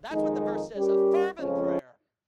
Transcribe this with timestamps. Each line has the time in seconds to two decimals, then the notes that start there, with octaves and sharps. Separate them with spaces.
0.12 F2 D#3 G#3 D#4
0.75 G3 C#4 G4 A#4
1.40 F2 C#3 F3 G#3 C#4